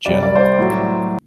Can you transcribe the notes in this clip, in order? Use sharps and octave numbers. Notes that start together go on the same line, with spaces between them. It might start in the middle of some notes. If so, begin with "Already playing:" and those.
C2 C3 G3 D5
D5
C5
D5
A2 F#3